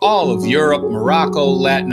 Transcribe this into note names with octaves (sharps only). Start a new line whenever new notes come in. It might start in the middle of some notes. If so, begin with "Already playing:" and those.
G#4
F#3
C#4
C#4
G#4
F#3
G#4
F#3
F#3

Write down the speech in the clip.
all of Europe, Morocco, Latin